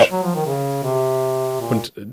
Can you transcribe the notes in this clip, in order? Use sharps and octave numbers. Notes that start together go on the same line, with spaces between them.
F#3
F3
D#3
C#3
C3
A#2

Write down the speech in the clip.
Ja. Und